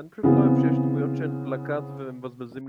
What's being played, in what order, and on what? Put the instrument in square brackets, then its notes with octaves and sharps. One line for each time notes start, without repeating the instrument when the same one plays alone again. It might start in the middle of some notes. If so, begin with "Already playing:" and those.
[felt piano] C#3 E3 B3 C4 G#4